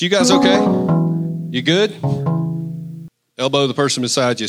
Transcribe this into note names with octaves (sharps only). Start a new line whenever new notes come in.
B3
C#4
B3
G#3
F#3
E3
C#3
E3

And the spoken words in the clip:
You guys okay? You good? Elbow the person beside you.